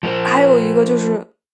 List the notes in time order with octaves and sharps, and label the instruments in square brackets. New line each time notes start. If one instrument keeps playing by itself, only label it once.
[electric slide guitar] F3 G#3 B3 A#4 C5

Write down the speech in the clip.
还有一个就是，